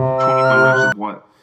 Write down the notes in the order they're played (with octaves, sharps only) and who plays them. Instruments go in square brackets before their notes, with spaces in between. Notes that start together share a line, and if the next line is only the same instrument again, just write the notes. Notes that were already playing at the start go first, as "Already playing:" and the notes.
Already playing: [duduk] C3
[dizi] E6
F6
F#6